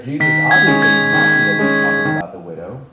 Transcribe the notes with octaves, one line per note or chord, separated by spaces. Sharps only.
D#3 B6
G#6
G#3 C#4
G#6
D#3
G#3 C#4
D#3